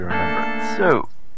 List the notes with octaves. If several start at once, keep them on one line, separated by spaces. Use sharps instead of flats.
A3 A#3 D4 A4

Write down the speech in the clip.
remember. So,